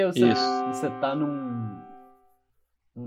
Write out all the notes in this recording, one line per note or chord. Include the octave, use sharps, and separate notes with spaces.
C4 G4 F#5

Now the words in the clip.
é você, você tá num, num